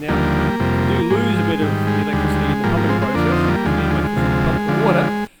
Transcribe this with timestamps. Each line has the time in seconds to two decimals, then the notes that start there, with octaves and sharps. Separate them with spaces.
0.08 D#2 D3 F3 G3 A#3
0.60 F2 C3 G3
1.10 G#2 F3 G#3
1.36 G#3
1.62 G#2 D#3 G3
1.87 G#3
2.13 D#2 D3 G3
2.64 G#2 F3 G3 A#3
2.76 G3 A#3
2.89 G#3 C4
3.02 G#3 C4
3.14 F2 D3 F3 A#3 D4
3.32 C4 D#4
3.48 G3 A#3
3.66 D#2 D3 F3 G#3
3.78 G3
3.91 G#3
4.04 G#3
4.16 D2 C3 F3
4.68 D3 F3